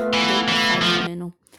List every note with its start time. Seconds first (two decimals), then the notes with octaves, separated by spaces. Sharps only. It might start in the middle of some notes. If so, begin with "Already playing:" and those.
Already playing: A3 B3 F4
0.13 E3
0.48 E3 F4
0.82 F3